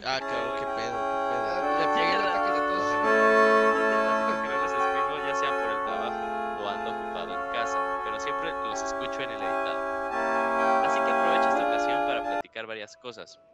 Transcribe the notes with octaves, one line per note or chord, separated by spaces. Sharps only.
C#4 E4 G#4 A5
G#5
G5
C#4 E4 G#4
D4 F#4 A4
D4 F#4 A4 F5
F#5
A5
A3 C#4 E4 A4 A5
A3 C#4 E4 A4
C#4 F#4 A4 A5
G#5
G5
G#5
C#4 F#4 A4 G#5
G#5
F#5
A3 C4 F4 G#4 G5
G#5
A3 C4 F4 G#4 A5
G#5
G#5
C#4 F#4 A4 F5
G#5
C#4 F#4 A4
C#4 E4 G4
C#4 E4 G4 G#5
G#5
A#3 C#4 E4 G4 A5
G#5
G5
A#3 C#4 E4 G4 G#5
D4 F4 G#4
D4 F4 G#4 A5